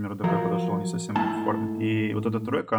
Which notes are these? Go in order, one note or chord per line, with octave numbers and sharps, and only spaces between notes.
F3 F#3 A#4
G#2 A3 E4 A5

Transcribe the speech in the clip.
мира Депай подошел не совсем в форме. И вот эта тройка,